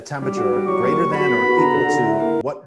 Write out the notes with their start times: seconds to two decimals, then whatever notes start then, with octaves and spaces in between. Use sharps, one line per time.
0.22 G3 D6
0.37 F#4
0.52 G3
0.68 F#3 C#6
0.83 A#3
0.98 A#3
1.13 F#4 B5
1.29 B3
1.43 F#4
1.58 D3 A#5
1.74 D3
1.89 D3
2.04 E4
2.20 A#3